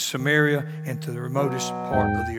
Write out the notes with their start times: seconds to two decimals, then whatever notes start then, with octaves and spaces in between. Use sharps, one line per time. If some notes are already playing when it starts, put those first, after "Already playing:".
0.20 D#3
1.32 B2 F#3
1.92 E2 G#2 G5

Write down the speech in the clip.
Samaria and to the remotest part of the